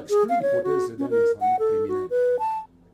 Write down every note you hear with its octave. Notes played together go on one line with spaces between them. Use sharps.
G#4
F5
C#5
F#4
C#4
A#4
F#5
A4
F#4
B4
A5